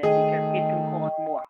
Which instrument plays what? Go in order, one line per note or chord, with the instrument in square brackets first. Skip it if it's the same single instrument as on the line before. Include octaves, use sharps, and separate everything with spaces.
[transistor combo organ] D#3 A3 [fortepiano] G#4 [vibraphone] D#5 G5